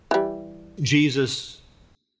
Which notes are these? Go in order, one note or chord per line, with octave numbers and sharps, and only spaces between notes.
E3 G3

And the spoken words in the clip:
Jesus,